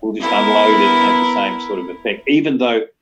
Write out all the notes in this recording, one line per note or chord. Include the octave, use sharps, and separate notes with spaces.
B3 E4 A#4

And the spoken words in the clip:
we'll just unload it and have the same sort of effect, even though